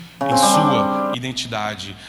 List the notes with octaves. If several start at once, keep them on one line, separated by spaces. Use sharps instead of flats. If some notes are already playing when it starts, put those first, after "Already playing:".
C#3
C4
G3
D4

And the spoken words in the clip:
em sua identidade.